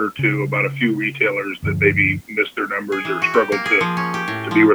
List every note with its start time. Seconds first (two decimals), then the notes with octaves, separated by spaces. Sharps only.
0.19 C#3
1.62 D#1 G2 D3 F3
2.92 G#4
3.05 E3
3.22 F#4
3.34 G4
3.52 A#3
3.66 G#4
3.81 F3
3.97 C#4
4.14 G4
4.28 A2
4.51 F3